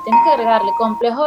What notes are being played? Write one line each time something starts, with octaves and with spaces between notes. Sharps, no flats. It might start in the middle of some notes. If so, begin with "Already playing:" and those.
A#5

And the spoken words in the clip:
tienes que agregarle complejo